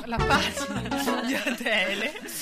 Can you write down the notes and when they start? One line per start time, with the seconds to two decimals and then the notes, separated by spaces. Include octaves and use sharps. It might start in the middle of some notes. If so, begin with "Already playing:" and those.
0.18 G1 C#2 F#4 A4 A5 A6
0.33 F2 G3 D#4
0.57 C#5
0.76 B1
0.91 C#4
1.06 B3 E4 A4 C#5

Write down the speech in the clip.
La, la pagina di Adele.